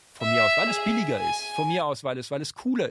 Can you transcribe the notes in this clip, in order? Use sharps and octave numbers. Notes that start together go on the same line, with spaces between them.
E5
G#4
G#5